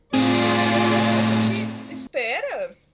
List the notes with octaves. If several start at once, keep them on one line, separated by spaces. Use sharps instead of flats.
A2 C4 F4 G#4 D5